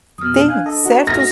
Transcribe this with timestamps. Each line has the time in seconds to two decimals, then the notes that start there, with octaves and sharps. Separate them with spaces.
0.18 F2 B2 D#6 F6
0.48 D4 F5 G#5 F#6
0.66 A4 D#5
0.84 D#4 F#4
1.07 A3 D#6 F6 A#6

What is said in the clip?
têm certos